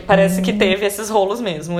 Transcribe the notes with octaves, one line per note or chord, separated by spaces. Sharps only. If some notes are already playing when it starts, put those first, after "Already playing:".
F3
F#3
G#3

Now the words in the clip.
Parece que teve esses rolos mesmo.